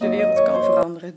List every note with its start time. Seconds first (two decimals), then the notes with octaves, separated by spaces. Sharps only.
0.01 F#2 D#3 A#3 D#5
0.19 D#5
0.36 C#5
0.54 C5